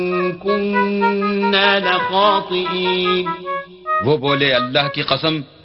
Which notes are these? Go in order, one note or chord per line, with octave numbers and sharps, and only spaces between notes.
D#5
C#5
C#5
B4
A#4
G#4
A#4
A#4
B4
C#5
B4
D#4
E4
A#4
G#4
E4
C#5
D#5
C#5
D#5
C#5